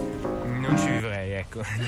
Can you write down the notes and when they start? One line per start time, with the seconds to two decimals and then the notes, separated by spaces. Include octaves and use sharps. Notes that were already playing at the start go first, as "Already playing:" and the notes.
Already playing: C#3 G3 C4 D#4
0.24 G#1
0.68 G2 D#3